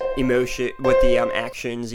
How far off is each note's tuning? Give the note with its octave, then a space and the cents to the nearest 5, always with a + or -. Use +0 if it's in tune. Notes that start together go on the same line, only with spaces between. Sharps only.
C5 -5
C5 +5